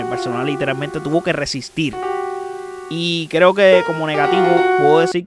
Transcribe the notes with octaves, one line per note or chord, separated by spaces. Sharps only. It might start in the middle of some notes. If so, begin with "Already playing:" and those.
Already playing: F#4 G4
F4
G4
F#4
G4
A#4
G4
F#4
F4
F#4
F#4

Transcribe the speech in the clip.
El Barcelona literalmente tuvo que resistir. Y creo que como negativo puedo decir